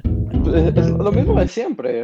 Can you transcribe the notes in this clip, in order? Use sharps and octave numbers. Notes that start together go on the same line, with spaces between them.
A#1 E2 G#2
E1 C#2 G2 B3
D2 G2 C3 D#3
D#2 B2 E3 A3
A1 A2 C3 F3
C2 B2 E3 C#4